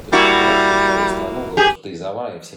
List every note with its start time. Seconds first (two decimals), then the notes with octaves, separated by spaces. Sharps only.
0.12 G3 A#3 E4 F#4
1.57 G4 G#4